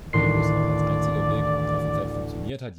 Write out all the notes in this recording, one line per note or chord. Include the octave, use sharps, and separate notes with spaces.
A1 D2 A2 D#3 D5 C6 C7